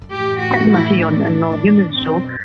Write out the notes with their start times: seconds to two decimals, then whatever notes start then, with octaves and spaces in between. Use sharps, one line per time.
0.13 A2 E3 G4
0.42 F#4
0.73 E4
1.02 D4
1.93 B2 C4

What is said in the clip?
قد ما فيهم إنه يمزجوا